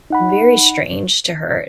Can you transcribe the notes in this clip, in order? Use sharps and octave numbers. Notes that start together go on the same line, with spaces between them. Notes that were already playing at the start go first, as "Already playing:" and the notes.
D#4 F#5 B5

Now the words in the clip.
very strange to her.